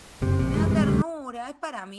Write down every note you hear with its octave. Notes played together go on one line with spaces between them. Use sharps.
F#1 C3
A#1 C3
G2 E3 G#3
D#1 C3 G3 G#3
C#2 D3 G3 A3